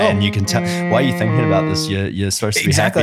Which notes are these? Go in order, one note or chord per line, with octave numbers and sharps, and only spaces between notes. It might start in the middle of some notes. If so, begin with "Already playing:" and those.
Already playing: G#3
F3
D#3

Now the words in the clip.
and you can tell why are you thinking about this. You're you're supposed to be Exactly.